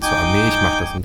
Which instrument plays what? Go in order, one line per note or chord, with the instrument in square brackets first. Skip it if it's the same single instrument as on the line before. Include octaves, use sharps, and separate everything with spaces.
[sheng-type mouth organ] D#4 G5 G#5 D6 G6